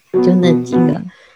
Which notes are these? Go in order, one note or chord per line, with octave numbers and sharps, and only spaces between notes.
F#3 B3
B2
F#3 B3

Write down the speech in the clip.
就那几个，